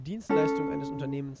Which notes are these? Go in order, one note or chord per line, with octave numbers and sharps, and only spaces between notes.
C#4 A4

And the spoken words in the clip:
Dienstleistung eines Unternehmens